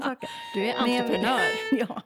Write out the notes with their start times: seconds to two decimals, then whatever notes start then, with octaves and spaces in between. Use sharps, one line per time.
0.20 A#5
0.60 B2
1.38 A4 A6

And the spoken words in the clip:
saker. Du är jag vill- entreprenör. Ja.